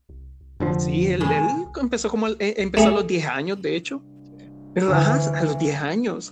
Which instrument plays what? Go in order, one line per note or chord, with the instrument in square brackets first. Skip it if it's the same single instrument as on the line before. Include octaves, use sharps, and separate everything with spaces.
[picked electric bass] F1 D3 F3
[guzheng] B2 D#3 G#3
[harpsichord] A3 G#4
[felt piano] D2 E3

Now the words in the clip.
Sí, él, él, empezó como eh, empezó a los 10 años, de hecho. Pero ajá, a los 10 años.